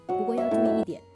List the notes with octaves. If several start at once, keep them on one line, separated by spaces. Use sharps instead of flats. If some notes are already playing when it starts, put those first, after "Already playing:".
F#3 F#5
E5
A2
E5